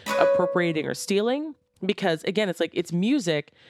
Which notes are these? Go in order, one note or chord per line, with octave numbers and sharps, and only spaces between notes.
B4 C#5 D#5 B5